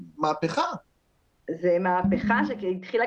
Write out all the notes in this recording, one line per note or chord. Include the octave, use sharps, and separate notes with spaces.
G3
B3
G#3